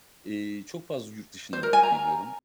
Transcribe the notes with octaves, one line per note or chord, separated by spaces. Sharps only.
C5
A#4
G#5
A#5